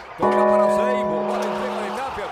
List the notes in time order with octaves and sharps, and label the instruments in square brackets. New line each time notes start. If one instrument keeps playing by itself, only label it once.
[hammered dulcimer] G#3 F#4 B4 D5